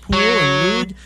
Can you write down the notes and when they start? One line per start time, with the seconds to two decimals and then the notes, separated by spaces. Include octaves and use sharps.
0.13 F#3 C#5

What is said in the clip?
Pul, and Lud,